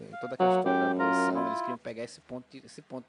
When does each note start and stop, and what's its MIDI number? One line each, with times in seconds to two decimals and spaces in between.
0.13 0.31 77
0.39 0.60 54
0.39 0.61 58
0.39 0.61 78
0.66 1.52 42
0.66 0.92 67
0.66 0.92 79
0.66 0.92 86
0.99 1.29 65
0.99 1.29 70
0.99 1.29 82
1.35 1.74 64
1.35 1.74 65